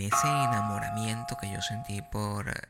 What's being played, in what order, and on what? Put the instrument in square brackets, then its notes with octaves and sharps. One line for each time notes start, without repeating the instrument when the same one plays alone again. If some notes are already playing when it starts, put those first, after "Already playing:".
[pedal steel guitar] F5 G#5 C#6 D#6 E6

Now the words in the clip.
ese enamoramiento que yo sentí por